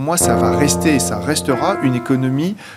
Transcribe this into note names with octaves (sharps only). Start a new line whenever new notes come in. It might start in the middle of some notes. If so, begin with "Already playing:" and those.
F2 A#2 F3
E4 F4 E5